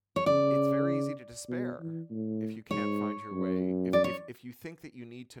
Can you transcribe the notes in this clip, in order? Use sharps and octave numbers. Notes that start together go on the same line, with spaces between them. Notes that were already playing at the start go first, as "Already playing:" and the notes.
C#5
C#3 D5
B2
E3
A2
G#2 C#5
F#2
D5
C#5